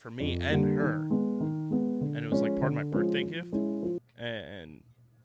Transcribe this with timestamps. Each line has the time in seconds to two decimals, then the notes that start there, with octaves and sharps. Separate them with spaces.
0.20 F2
0.50 D3 G3 A#3
0.80 D#3
1.10 G#3 B3
1.40 D#3
1.71 G#3 B3
2.01 D3
2.32 F3 G#3 C#4
2.62 D3
2.92 F3 G#3 C#4
3.22 F3
3.53 G#3 C#4 E4
3.83 F3